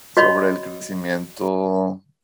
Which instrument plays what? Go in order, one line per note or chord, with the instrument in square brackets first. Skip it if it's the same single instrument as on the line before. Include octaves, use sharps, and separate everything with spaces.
[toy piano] F#4 C#5 D#5 B5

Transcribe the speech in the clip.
sobre el crecimiento,